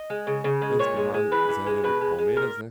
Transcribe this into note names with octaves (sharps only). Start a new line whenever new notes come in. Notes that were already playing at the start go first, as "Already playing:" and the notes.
Already playing: D#5
G#3
C#3
C#3
G#3
A#2 C#5
G#3
G#3
E3 B4
E3
G#3
B2 B4
G#3
G#3
A#2 A#4